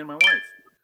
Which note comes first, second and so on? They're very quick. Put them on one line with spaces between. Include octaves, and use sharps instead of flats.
D7 G7 A6 G#6